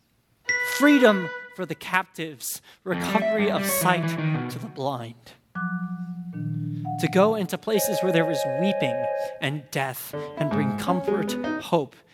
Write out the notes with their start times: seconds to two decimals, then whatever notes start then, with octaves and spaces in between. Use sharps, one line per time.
0.49 B4 B6
2.94 F2
3.08 G3
3.22 E5
3.39 G2
3.57 G3
3.69 C#5
3.81 E3
4.03 E3
4.18 D#3
4.35 B2
5.55 F3 F#3 D6 F#6
6.33 A#2 D#3 D4
6.85 F5 F#5
7.74 C5 C#5 D#5 G#5
10.13 D3
10.37 E4
10.51 G#2
10.87 C#4
11.08 G#3
11.28 B3
11.44 D#4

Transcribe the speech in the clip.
freedom for the captives, recovery of sight to the blind. To go into places where there is weeping and death and bring comfort, hope,